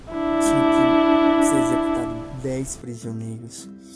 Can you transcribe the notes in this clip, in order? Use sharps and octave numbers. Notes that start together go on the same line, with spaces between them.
D4 E4